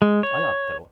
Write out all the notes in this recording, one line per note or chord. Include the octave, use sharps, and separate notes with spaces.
G#3
C#5